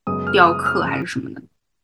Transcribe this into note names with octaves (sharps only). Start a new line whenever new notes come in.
F#2 C#3 G#3 B3 D#6
F6
D#6
F6
C#3